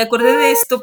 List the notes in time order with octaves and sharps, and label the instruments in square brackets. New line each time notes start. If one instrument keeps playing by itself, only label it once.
[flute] A#4